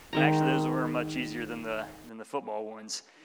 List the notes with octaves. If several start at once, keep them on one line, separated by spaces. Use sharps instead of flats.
D#3 G#3 A#5